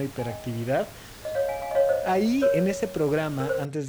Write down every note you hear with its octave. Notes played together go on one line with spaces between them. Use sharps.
G#5
D#5 G5
D#5
C#5 F5
F5 G#5
F5 G#5
D#5
C#5 F5
C5 D#5
A#4 C#5
A#4
C5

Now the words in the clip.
e hiperactividad? Ahí en ese programa, antes